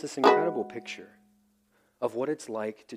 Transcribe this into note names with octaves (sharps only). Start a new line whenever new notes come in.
G#3 F#4 B4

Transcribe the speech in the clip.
this incredible picture of what it's like to